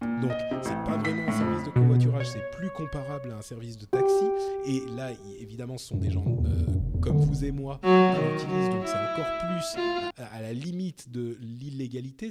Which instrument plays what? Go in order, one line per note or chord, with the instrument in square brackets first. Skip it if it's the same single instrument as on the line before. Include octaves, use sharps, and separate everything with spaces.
[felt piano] A#2
D#5
C3
A1
A2
B6
A2
F2
[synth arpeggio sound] B2
C#5
[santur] G4
[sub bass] F#2
F#2
A#2
D#2
E2
F#2
F1
E2
D3
E1
[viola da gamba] F#3
D#3
F#3
E4
F4